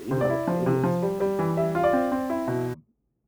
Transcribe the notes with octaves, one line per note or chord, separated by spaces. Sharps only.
C3 C5
D5
E4
F3
C3
F3
G3
G3
E3
G3 E5
F4
D5
C4
C4
E4
B2